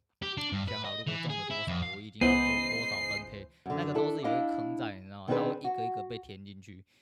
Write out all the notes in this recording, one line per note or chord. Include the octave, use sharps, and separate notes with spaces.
G4
D4
G2
B4
D#5
E3
G#4
E4
F2
F5
C#2 E3 B3 G#4 B4 C5 D#5 C7
F#2 D3
D4 E4 A4
D4 E4 D#5 F5
D#3 B3 C4 D4 G#4 B4
F#4